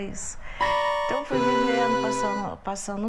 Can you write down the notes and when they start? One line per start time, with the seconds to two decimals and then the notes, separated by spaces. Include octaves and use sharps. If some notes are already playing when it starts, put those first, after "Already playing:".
0.61 D5 A#5 B5 C#6 A#6
1.32 C3 B4 B5 F#6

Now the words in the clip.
isso. Então fui vivendo, passando, passando